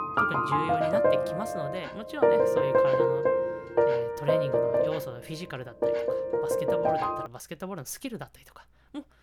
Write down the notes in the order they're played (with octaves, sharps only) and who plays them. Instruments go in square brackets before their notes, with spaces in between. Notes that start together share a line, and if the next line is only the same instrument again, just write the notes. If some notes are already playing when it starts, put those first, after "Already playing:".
Already playing: [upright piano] C6 D#6
D6 F6
C6 D#6
G#5 C6
F5
D#5
D5
C5 D#5
A#4 D5
C5
C5
C5
C5
A#4
C5
A#4 D5
C5 D#5
A#4 D5
D5
C5
A#4 D5
C5
A#4
C5
A#4 D5
D#5 G5
C6 D#6